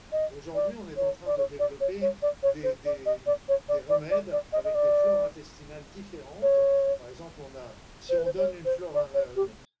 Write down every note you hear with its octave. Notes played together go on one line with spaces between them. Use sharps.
D#5
D5
C#5
D5
C#5
D5
C#5
C#5
D5
C#5
C5
D5
D#5
D5
C#5
D5
D5
D5
D5
D#5
D#5
D5
C#5
C5
B4
C5
C#5
C5
D5
C#5
G4